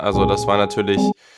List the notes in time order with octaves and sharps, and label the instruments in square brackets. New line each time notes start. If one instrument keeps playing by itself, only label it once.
[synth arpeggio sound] C2 A#2 G3 C4 [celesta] G#4 G#5
[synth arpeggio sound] G3 C4 [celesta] G#4 G#5